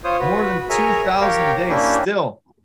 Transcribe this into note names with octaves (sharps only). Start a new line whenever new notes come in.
F4 C5 C#5 D#6
F#4 B4
G#4 A#4 C#5 E5 G#5 A#5
G4 A#4 C#5 F5 G5
A#3 C#4 D4 E4 G4